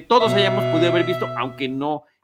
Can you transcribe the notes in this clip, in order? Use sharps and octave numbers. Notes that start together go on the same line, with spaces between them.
B2 E5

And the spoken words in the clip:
todos hayamos podido haber visto, aunque no